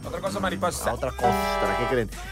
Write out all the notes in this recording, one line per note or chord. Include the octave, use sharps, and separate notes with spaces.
G3 G4 G#4 D5 E5 F#5 B5